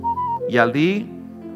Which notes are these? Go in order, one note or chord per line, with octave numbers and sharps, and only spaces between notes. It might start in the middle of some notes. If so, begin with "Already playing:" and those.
A#5
B5
A#5
B4
B4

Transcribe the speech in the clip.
E ali